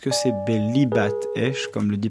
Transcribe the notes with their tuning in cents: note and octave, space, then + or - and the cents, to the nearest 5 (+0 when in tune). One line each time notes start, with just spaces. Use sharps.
D5 +0 G#5 +0
G#4 +0 B4 -35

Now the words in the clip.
que c'est Belibat Esh, comme le dit